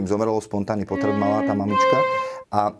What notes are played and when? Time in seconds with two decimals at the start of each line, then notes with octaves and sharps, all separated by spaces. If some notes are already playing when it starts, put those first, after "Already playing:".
0.91 C#4
1.70 C5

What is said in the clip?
im zomrelo, spontánny potred mala tá mamička a